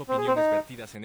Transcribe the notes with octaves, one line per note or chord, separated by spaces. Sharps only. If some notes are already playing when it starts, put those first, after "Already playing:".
C4
G#4
C4
D#4